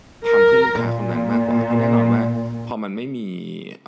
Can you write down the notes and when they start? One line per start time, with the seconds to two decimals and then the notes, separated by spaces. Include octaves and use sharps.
0.24 A#4
0.83 A#2